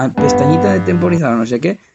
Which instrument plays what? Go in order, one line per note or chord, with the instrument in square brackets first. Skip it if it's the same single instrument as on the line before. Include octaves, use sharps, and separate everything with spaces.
[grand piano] G2 [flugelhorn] B3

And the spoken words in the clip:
pestañita de temporizador, no sé qué,